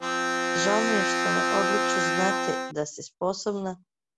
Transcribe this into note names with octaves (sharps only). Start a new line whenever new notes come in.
F3 C4